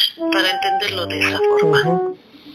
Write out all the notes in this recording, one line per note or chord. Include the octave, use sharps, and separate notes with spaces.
E4
G5
G2
G#4
F#4